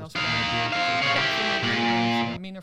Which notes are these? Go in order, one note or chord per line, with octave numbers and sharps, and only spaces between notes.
D#4 F5
C4 F5
C#5 F5
E4 G4
A#2